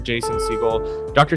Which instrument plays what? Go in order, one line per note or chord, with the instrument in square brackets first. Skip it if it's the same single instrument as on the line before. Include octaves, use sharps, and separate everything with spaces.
[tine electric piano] A4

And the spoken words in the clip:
Jason Siegel. Dr.